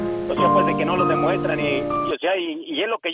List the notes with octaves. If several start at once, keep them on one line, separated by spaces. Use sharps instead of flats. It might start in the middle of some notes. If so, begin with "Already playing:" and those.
Already playing: A#2 F3 G#3
D3 G3 A#3 C6
D3 F3 A#3 D#6
D#6
A#2 G#3 D4
D6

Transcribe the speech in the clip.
o sea, pues de que no lo demuestran y, o sea, y, es lo que